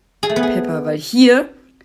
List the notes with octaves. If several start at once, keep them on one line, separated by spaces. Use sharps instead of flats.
G#4
A3
B3
G#4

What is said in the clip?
Pepper, weil hier.